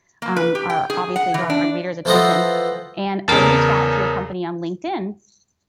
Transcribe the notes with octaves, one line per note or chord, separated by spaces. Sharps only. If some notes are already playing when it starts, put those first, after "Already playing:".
A#3
B4
G4
G5
G#4
F#5
E3
D4
E3 F3 A4 C5 D#5 F#5
E2 C#3 A#4 A5